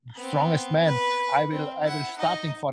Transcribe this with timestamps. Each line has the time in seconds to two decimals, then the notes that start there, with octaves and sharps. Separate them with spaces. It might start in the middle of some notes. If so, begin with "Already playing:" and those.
0.16 B3 C4
0.85 B4
1.52 C4
1.83 E4 F#5
2.16 D#4 D#5